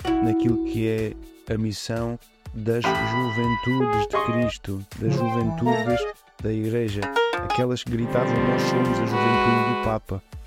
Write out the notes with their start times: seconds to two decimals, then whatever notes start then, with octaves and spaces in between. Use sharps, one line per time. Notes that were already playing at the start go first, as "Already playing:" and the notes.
0.05 E4 F#4
2.84 A1 G4 B5
3.80 G#4
4.13 G#4 D#5 C6 C#6
5.05 A2 C#3 F3
5.16 C5 G5
5.42 E3
5.65 A3 A#3 A4 A#5 A#6
5.84 D5 F5
5.99 G#4 D#5
7.02 C#3
7.16 A#4
7.33 F3
7.50 G#4
8.01 B2 D3 F3 G3 C4
9.10 G#3 F#4 B4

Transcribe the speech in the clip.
naquilo que é a missão das juventudes de Cristo, das juventudes da Igreja, aquelas que gritavam: Nós somos a juventude do Papa.